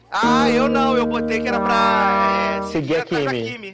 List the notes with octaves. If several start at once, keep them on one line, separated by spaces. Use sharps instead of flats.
D#2
G3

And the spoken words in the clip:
Ah, eu não, eu botei que era pra é, Seguir a atrás da Kimi.